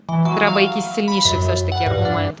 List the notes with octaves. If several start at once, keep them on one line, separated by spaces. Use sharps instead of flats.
E3
F#3
F5
B5
F#2
F#5
G2
D4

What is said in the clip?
треба якийсь сильніший все ж таки аргумент.